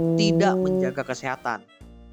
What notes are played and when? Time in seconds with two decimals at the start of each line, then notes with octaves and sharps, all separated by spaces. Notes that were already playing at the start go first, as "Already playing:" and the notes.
Already playing: E3
0.42 F#3